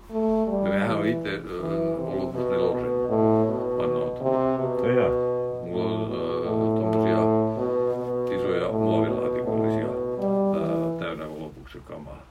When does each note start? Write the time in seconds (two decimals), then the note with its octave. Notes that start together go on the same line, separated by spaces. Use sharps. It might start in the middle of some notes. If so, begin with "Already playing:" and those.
0.10 A3
0.47 G3
0.85 E3
1.60 E3
1.97 C3
2.34 B2
2.72 B2
3.09 A2
3.46 B2
4.21 C3
4.58 B2
5.70 A2
6.07 B2
6.45 A2
6.82 A2
7.57 B2
7.94 B2
8.69 A2
9.06 B2
9.44 A2
9.81 B2
10.18 G3
10.56 E3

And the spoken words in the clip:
Ja mehän on itse ö, ollut musta nelosen vannoutunut. Ai jaa. Mulla on äh, tommosia isoja muovilaatikollisia äh, täynnä Olympuksen kamaa.